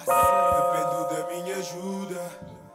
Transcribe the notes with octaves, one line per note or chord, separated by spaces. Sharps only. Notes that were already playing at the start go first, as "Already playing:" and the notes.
C5 C#5 F5 A#5 D#6